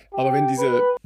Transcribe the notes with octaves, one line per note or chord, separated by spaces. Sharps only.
G4
B4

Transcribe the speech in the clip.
Aber wenn diese,